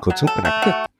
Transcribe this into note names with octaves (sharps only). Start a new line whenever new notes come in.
F#3
A4
A3
F#4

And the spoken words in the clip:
Kurz und knackig.